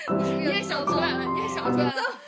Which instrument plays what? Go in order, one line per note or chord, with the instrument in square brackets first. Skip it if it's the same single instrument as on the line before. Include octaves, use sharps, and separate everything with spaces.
[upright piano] G2 E3 G3 C4 E4 E6
F2 C3 G3 D6
C6
B2 G3 B3 E6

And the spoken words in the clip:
你是不是你也想出来了，你也想出来了。